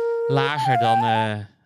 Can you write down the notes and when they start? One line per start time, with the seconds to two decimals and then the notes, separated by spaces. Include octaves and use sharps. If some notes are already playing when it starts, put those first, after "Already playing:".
Already playing: A#4
0.56 A5
0.65 G5
0.75 F5
0.84 G5
1.01 A5
1.08 G5
1.15 A5